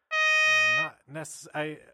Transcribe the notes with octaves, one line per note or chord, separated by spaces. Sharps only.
D#5